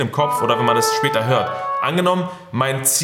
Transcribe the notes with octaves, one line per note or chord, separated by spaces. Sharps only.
B3
A4
F#5
C#5